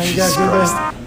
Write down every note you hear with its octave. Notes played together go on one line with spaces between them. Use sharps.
C#5
G4
F4
D#4